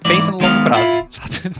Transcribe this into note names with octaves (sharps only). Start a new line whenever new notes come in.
G#2 E3 D5
D#3 G#3 B3 F5
E4 F4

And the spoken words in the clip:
Pensa no longo prazo. Sabe?